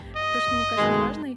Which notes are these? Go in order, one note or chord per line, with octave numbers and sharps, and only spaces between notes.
D#5
B2 D#3 G#3